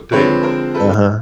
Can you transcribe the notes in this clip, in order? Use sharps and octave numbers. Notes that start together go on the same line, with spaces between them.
D3 F3 G#3 C4 B4 C#5
A#4 C5
A4 B4